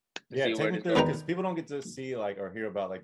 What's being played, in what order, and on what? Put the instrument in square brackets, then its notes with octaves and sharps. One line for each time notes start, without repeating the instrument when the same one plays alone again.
[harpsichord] E2 D#3 B4 G5 A#5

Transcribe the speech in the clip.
Yeah, take me through because people don't get to see like or hear about like